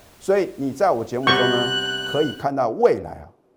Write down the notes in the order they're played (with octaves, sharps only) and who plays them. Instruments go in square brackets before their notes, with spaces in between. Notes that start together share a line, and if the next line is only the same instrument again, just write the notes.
[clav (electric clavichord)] C3 G3 B3 [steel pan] C#6 [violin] F#6 [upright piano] G6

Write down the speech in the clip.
所以你在我节目中呢。可以看到未来啊，